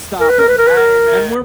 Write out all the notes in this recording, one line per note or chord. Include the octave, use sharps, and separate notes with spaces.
A#4
B4
A#4
B4
A#4
B4
A#4